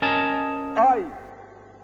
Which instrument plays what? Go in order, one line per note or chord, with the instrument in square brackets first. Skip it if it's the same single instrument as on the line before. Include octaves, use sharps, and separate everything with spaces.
[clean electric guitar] C#4 A#4 D#5 G#5 A5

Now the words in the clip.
ay